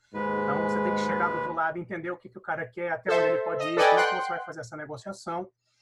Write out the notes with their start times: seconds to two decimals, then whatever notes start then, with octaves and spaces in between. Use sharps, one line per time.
0.14 D#2 G#2 G#3 B4
3.08 A4 C5 E5
3.60 D#5
3.77 A4 B4 D5 D#5 G5 G#5
3.96 F#5 G5 C6 F#6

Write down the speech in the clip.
Então, você tem que chegar do outro lado, entender o que, que o cara quer, até onde ele pode ir, como é que você vai fazer essa negociação,